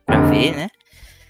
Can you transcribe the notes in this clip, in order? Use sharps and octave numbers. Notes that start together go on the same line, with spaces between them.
F1 D#2 D3